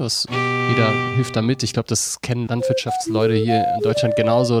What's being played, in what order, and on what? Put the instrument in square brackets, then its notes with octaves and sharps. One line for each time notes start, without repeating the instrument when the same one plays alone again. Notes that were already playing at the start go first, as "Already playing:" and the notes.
[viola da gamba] B2 G4
[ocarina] C5
F#5
E4
A4
F5
G#4
D5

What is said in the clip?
Was, jeder hilft damit. Ich glaube, das kennen Landwirtschaftsleute hier in Deutschland genauso.